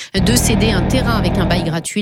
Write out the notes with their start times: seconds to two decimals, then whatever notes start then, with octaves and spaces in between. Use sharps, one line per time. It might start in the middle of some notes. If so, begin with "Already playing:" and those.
0.17 D#1 B1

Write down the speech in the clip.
de céder un terrain avec un bail gratuit.